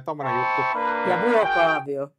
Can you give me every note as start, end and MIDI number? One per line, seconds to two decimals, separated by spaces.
0.23 0.73 72
0.23 0.73 76
0.23 0.73 79
0.23 0.73 81
0.23 0.73 83
0.23 0.73 85
0.75 1.37 58
0.75 1.37 62
0.75 1.37 71
1.42 1.78 66
1.42 1.78 68
1.42 1.78 70
1.42 1.78 79